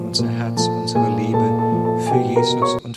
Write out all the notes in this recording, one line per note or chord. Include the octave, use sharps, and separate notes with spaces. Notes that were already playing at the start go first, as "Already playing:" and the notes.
Already playing: A#2 F3
A#2
F3 A4 A5
A#2 G#4 G#5
A#2 A4 A5
A4 A5
F3
A4 A5
G#5
B2 G4 G5
A#4 A#5
B2
C#5 C#6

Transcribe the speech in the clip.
unser Herz, unsere Liebe für Jesus und